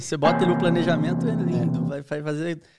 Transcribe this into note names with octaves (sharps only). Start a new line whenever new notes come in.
E2 C3 A#3 C5 C#5 G#5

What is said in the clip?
Você bota ali o planejamento, é lindo. Vai, vai fazer.